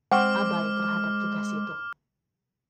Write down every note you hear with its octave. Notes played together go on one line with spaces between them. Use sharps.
G#3 C4 F#5 G5 C#6 D6 F6